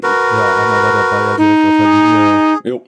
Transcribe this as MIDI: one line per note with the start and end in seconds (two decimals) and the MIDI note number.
0.03 1.36 66
0.03 1.36 70
0.03 1.36 71
1.38 2.53 63
1.84 2.58 68